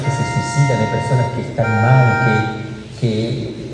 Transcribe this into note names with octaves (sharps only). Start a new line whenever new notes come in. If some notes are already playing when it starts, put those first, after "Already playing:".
F5 A#5
A#4 G5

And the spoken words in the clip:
que se suicidan, hay personas que están mal, que, que